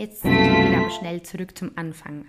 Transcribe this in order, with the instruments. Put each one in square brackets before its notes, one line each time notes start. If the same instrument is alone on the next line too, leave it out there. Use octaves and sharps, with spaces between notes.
[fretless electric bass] C2 F#2 B2 [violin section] A3 F4 B6